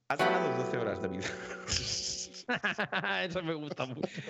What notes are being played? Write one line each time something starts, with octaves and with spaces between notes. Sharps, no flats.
F#3 A3 B3 E4 G4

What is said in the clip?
Has ganado 12 horas de vida. Eso me gusta mucho.